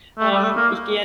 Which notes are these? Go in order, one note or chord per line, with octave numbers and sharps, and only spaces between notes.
A3
G3
A3
A#3